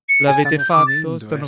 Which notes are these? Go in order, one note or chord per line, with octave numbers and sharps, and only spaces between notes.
C#7
G#5
A6
G6
D6
A6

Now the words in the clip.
L'avete Stanno fatto? finendo, stanno eh.